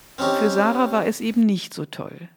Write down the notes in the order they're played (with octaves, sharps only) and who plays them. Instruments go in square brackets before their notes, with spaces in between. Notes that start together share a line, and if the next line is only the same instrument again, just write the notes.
[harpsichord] C4 C#4 D#4 G4